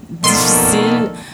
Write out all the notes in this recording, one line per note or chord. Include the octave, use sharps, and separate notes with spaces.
B2 D#3 F3 A#3 D4 A4 C6